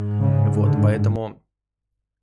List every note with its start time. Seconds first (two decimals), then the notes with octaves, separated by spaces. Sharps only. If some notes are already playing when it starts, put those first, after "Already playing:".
Already playing: G#2
0.21 C#3
0.63 D3